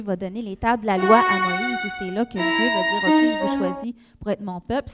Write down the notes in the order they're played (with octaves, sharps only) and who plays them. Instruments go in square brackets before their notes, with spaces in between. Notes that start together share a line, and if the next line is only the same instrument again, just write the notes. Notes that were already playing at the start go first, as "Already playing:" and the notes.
[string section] F#4 [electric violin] F#5
[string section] E4 [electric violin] A#5
[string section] D#4
C#4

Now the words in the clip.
va donner les tables de la loi à Moïse, où c'est là que Dieu va dire, OK, je vous choisis pour être mon peuple.